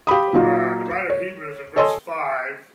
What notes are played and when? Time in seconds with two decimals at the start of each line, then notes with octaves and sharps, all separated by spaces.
0.07 G4 F5 B5 D#6
0.33 A#2 F#3 A#3 D#4 F4
1.10 C#5
1.76 A4 C#5 D#5 G#5 C6 E6